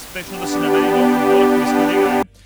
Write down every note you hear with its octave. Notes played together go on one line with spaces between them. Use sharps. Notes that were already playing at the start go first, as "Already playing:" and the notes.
B3 D4 G4